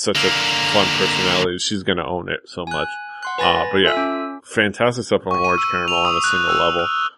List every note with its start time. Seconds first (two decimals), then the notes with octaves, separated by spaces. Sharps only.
0.16 D3 A#3
2.67 G#5 F#6
3.23 F#5 C6 F#6
3.38 B4 G#5 B5 A6 A#6
3.84 F4 A4 E5 G#5 E6
3.97 C#4
5.31 C#6
5.44 D#7
5.58 E6
5.88 F7
6.05 D#6
6.24 F#6
6.49 E6
6.79 F6